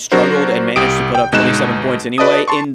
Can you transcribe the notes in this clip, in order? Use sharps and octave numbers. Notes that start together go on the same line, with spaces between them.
F#3 D4 F#4 A#4 C5
C2 G4 D#6 D7
G5
G1 B2 G#3 D#4 F#6 E7
F#4 B4 D5 D#5 A5 D#6
A5 C6 C#6